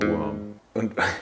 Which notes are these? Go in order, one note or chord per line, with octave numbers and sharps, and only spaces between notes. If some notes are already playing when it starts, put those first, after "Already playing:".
G#2